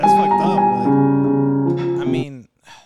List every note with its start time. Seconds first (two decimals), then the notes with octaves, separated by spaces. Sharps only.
0.03 G3 G#5
0.31 A#5
0.44 G3
0.58 G#5
0.85 C#3
1.24 C#3
1.65 F3
2.06 C3